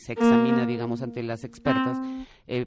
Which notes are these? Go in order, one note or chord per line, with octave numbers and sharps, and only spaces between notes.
A#3
C4